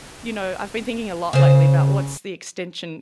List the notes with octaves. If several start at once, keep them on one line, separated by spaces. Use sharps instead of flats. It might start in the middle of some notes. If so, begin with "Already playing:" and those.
C#3 C5